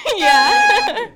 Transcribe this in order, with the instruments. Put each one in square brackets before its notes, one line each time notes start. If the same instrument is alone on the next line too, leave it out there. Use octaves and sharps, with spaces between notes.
[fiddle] G#5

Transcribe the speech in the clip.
You're like, I'm yeah.